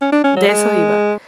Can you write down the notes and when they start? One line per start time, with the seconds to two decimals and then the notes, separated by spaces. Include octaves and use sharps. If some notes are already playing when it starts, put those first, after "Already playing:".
0.01 C#4
0.12 D4
0.24 C#4
0.36 F#3
0.48 G#3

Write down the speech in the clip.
De eso iba.